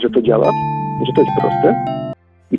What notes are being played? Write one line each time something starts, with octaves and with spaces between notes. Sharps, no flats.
A3
D3
E4 A5
D3
G3
C3
G3 A5
G5
C3
F5
F4 G5
B3
D4 E5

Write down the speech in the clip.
że to działa, że to jest proste i